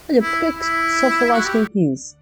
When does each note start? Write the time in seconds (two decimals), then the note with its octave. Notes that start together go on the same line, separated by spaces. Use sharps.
0.22 E4
0.59 E4
1.33 F#4
1.45 G4